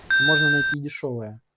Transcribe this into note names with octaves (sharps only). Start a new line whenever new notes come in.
G6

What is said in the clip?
то можно найти дешевые.